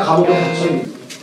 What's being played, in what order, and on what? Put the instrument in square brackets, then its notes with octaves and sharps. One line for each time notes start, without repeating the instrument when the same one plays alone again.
[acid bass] E3 [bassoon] A#3 [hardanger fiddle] F4 C5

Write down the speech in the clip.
감옥에 갇혀 있는